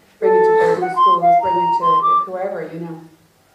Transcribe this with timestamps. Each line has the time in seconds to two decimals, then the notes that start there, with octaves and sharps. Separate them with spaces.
0.22 A4
0.81 F#5
0.96 C6
1.21 F5
1.41 A#5
1.81 C6
2.02 D6